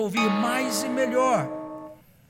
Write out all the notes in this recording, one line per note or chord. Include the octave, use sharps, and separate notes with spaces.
D#4 A4 C#5 D#5 G#5 D#6 C#7